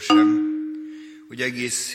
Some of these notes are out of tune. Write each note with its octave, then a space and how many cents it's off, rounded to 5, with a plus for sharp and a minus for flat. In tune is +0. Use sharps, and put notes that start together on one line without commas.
D#4 -15 F#5 +0